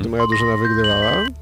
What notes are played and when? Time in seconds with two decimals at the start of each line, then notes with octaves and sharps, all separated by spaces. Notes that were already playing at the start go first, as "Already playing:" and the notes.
0.20 C6
0.32 A#6
0.65 G6
0.84 F#7
1.02 B6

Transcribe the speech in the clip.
gdy moja drużyna wygrywała,